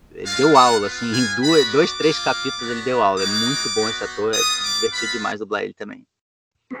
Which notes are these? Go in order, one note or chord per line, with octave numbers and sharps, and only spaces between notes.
G#3 D4 F4 F5
F#5
B3 F4
G#5
B3 D4 F#4 B5
D6
A#3 F4
B3 D4 F#4
G#3 B3 D#4 F#4 D6
B3 D#4 F#4
B3 F4 D#6
D6
B3 F4 B5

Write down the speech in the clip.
deu aula, assim, em dois, três capítulos ele deu aula. É muito bom esse ator, é divertido demais dublar ele também.